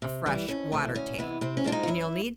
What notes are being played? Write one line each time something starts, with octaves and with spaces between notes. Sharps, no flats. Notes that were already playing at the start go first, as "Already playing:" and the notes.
C3
E3 G3
F2 C#4
C3 E3 A3 C4
D2 C#4
C3 E3 G#3 B3
C3 C4
C#4
F3 G#3 C4 D4
D#4
F4
F#2 E4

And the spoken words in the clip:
a fresh water tank. And you'll need